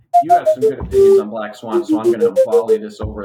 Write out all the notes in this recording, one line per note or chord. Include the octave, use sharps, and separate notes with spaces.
F5
F5
D#5
A4
G4
F4
D#4
F4
A#4
C5
A#4
A4